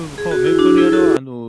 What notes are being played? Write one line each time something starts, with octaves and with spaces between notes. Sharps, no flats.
G#4
F#4
E4
D4 F#4
E4 G#4
F#4 A4